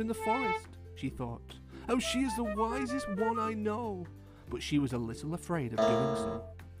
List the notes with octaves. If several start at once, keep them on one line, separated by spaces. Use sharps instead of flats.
A4
E5
A5
D#5
C#6
G#4
D5
A#4
D#6
A2 A#3 E5